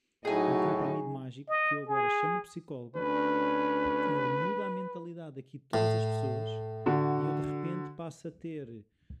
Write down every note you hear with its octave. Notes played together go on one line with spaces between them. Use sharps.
A2 F#3 D#4 F#4 G#4 G#5
D#5
G#4
D2 C#4 D4 B4
A2
D3 F#4